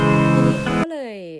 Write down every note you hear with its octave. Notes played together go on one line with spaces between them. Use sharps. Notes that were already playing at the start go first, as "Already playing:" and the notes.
Already playing: C#3 E3 G#3 C5
E3 G#3 B3